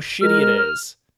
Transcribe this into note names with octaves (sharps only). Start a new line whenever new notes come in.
G#3 A#4 F6